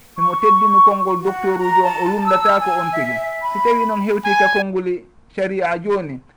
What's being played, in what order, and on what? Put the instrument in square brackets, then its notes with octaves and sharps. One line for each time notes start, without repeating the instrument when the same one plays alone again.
[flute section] C#6
F#4
A#5
A5
E6
G#5
E5
B5
[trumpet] G#5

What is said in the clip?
himo teddini konngol docteur uji on o lundatako on tigi. Si tawi noon hewti ka konnguli sharia joni